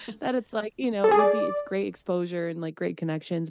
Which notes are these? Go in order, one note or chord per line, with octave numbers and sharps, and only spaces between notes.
A4
G#4
D5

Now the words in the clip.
that it's like, you know, it would be, it's great exposure and like great connections,